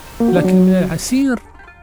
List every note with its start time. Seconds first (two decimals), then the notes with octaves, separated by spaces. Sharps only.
0.20 A#3
0.28 F#4
0.36 D4
0.44 F#3